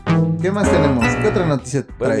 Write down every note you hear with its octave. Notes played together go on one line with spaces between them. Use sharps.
G#2 D#3 E3
F2 G#3 C#4
A#1 B2 B6 E7